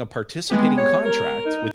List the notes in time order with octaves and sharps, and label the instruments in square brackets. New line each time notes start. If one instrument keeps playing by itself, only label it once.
[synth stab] G#3 B3 G4
[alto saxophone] C#5
A#4
D#4